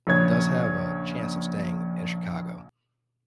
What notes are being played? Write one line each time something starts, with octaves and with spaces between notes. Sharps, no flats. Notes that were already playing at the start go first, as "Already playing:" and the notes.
A#1 C#3 C#5 G#6